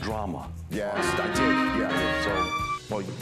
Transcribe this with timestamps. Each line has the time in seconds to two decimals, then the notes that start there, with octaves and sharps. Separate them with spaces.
0.95 F3 F#4
1.31 C4 D#4
1.89 D#3 C#5
2.34 D6